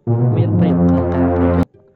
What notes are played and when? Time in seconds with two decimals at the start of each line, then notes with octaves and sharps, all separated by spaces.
0.07 A#2
0.19 B2
0.31 G#2
0.53 F2